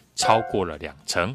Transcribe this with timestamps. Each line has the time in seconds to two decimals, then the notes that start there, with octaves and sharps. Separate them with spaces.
0.22 F#5
0.25 C5
0.28 F5